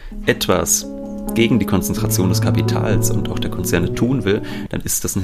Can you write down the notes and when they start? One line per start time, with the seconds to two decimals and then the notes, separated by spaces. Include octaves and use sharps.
0.11 G#3
0.35 G#3
0.58 G#4
0.81 C#4
1.03 G#3
1.27 G#3
1.50 G#4
1.73 C#4
1.96 A2
2.20 A2
2.42 B3
2.65 F#3
2.89 A2
3.12 A2
3.35 B3
3.58 F#3
3.81 B2
4.05 B2
4.28 D4
4.51 G#3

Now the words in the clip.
etwas gegen die Konzentration des Kapitals und auch der Konzerne tun will, dann ist das ein